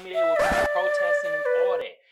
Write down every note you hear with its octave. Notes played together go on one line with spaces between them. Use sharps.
E5
D5
D5
B4